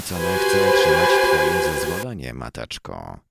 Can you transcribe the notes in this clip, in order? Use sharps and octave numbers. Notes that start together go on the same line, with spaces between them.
F#4 G4 B4 C5 G#5